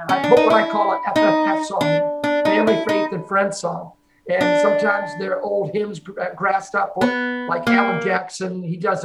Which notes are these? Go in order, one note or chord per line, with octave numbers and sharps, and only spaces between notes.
C#4
D4
D#4
E4
D#4
D4
D4
D#4
E4
D#4
D4
B3
A#3